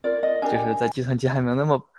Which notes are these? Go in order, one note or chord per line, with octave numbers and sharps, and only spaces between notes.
F4 A#4 D5
D#5
D4 G4 A#4 G#5